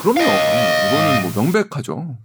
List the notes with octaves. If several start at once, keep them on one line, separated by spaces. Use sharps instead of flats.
D#5 F5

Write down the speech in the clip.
그럼요, 그럼요. 이거는 음. 뭐 명백하죠.